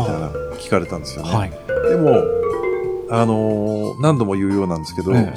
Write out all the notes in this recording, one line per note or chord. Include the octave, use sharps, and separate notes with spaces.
B4
B4
C5
B4
A#4
A#4
A4
G#4
F4
F#4
G4